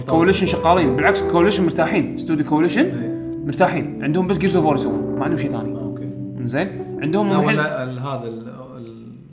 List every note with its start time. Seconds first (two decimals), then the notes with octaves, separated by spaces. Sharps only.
0.11 E2 A4
0.30 E2
0.48 D3 B4
0.66 E2
0.83 G3 G4
0.94 F#4
1.02 E2 G4
1.20 E2 E4
1.38 G3
1.56 F#3 E4
1.74 B3
1.92 D2 D4
2.10 C3
2.28 F#3 C4
2.46 F#3
2.52 D4
2.64 F#3
2.82 C3
3.00 C4 E4
3.18 D2
3.37 D3
3.54 D3
3.73 D3
3.90 A3
4.09 C4
4.26 D2
4.44 B2 G4
4.63 A3 F#4
4.80 A3 D4
4.99 C4
5.17 B2 D4
5.35 C4
5.53 C4
5.70 B2
5.89 C3
6.07 G3
6.25 G3
6.44 C2
6.61 C2 F#4
6.79 G3 F#4
6.97 C3 E4
7.15 C3 E4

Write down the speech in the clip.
Coalition شغالين. بالعكس Coalition مرتاحين. استوديو Coalition مرتاحين. عندهم بس Gears of War يسوون ما عندهم شيء ثاني. آه okay. زين عندهم لا ولا هذا ال- ال-